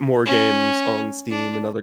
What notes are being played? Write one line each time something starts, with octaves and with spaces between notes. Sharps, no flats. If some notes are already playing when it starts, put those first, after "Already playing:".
C#4
D4